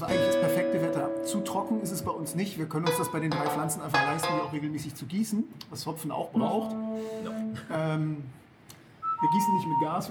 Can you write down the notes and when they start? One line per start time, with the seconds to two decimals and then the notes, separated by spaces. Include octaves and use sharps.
0.08 B3 D4 E4 C#5
2.86 B4
3.32 F3
3.46 D3
3.94 G#4
4.23 F3
6.36 A3
9.03 E6
9.18 A#5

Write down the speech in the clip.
war eigentlich das perfekte Wetter. Zu trocken ist es bei uns nicht. Wir können uns das bei den drei Pflanzen einfach leisten, die auch regelmäßig zu gießen, was Hopfen auch braucht. No. Ähm, wir gießen nicht mit Gas,